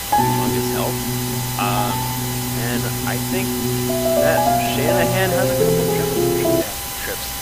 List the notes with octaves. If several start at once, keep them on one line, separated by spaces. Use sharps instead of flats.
G#5
B2 A5
B2
B2
B2
B2
B2
G#5
B2 A5
B2
B2
B2
B2
B2
B2
B2 E5
E5
B2 D5
G#5
B2 F5
B2
D5
B2
C3 C5
E3 A4
E3 G#4
C3 F4
C3 E4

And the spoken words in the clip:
humongous help. Um, and I think that Shanahan has a couple trips, trips,